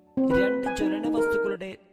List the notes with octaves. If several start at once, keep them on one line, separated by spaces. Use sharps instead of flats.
C4
B4
G#5
D#4
D#4
A#4